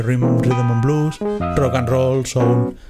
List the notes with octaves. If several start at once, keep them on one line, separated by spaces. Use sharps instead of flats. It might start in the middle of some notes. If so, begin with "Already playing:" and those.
E3 G#3 A#3 C4 C#4
G5 B5 D#6 G6
G#3 G#4
F2 D#5 F5 D#6 E6
F#3 B3 C#4 F#4